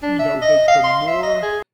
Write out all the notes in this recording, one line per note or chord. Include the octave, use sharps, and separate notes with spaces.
D4
E5
D#5
F5
C6
E5
D#5
G#4